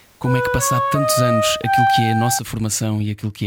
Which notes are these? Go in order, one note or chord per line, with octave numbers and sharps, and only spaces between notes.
B4
C#5
D#5
G5
G5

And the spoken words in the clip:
como é que, passado tantos anos, aquilo que é a nossa formação e aquilo que